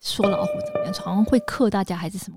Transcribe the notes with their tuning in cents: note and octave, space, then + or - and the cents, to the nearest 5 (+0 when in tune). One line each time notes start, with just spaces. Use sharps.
D5 +35
D5 +25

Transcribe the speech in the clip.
说老虎怎么样？好像会克大家还是什么？